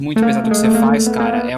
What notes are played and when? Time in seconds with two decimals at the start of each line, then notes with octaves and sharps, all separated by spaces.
0.16 A3
0.22 A#3
0.44 A3
0.51 G#3
0.64 A3
0.74 A#3
0.83 A3
1.06 B3
1.20 A#3
1.33 B3